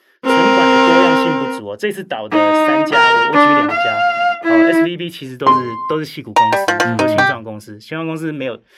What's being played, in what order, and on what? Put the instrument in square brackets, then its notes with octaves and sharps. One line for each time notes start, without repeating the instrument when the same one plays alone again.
[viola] C4 A#4
[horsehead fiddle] D#4
A#4
D4
F5
E4
[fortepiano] C6
[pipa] A#5
G3
F3
F3
D#4
G4